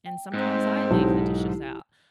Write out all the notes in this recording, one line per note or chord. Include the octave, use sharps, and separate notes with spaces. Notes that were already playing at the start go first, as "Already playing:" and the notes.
G5
G#2 C4
B1 E4 G4